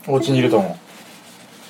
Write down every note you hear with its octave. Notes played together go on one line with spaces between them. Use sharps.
E4